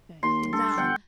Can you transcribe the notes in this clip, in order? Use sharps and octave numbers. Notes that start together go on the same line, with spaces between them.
D#2 C6
G2 A4
G1 F#5 G5